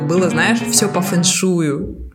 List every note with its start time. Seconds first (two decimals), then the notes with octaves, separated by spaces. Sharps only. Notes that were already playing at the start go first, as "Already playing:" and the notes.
Already playing: B2 D3 E3
0.17 A#2 G3
0.31 A#3
0.35 A#2
0.43 B2 A#3
0.61 C#3 A#3
0.77 D3
0.95 F#3
1.04 G3
1.13 F#3